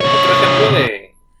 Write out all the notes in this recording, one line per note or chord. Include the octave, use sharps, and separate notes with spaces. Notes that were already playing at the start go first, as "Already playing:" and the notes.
C3 C#5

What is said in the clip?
Otro ejemplo de